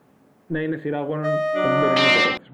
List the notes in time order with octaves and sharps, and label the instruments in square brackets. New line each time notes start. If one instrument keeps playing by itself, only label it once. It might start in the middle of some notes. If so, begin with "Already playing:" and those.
[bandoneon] D#5
[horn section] F#3 D4
[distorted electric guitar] C4